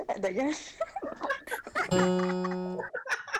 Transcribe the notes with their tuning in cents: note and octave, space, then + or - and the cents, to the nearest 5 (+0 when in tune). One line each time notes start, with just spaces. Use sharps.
F#3 -25 G#5 +0